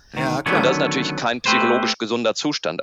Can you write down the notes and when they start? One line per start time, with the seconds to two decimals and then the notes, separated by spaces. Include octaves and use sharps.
0.14 D2 D#3
0.46 D3 D#3 F#3 A3 B3 C#4
1.46 A3 G4 B4 C5